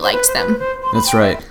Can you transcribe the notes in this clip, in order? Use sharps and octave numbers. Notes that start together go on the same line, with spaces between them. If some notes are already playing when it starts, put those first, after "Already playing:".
C5
B4
C5
B4
C5
C6
B5
G5
E5